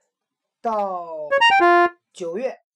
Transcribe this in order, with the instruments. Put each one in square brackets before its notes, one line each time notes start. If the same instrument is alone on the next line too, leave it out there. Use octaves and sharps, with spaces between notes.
[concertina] C#5
A#5
G5
F4